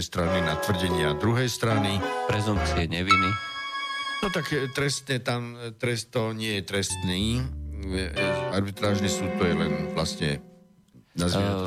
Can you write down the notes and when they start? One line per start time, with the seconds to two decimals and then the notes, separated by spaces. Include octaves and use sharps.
0.23 G#2 F#3 E4
0.90 F#4 B5
1.70 C3 E5
2.00 B3 G#4 B4
2.56 D#2 A#2 F3
3.10 C#6 E6 G#6 C#7
6.90 F#2 A5
7.20 D2
8.16 G2 C3 F#4 D5
8.76 F3 G3 G#3 A#3 F#4 C5